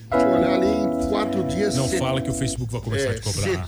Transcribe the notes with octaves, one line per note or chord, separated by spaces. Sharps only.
B3 C#4 E4 B4 E5 F5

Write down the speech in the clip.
Olhar ali em quatro dias. Não set- fala que o Facebook vai começar a é, te cobrar.